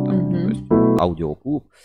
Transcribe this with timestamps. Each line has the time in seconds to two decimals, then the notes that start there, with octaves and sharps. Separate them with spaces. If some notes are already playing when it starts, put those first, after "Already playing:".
Already playing: C3 G3 D4 F#4
0.70 B2 F#3 A3 E4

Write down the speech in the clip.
Там, ну, Мгм. то есть аудиоклуб